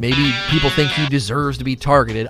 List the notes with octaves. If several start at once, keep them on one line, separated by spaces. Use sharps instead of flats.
E3
G3
F#3
F2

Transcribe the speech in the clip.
maybe people think he deserves to be targeted.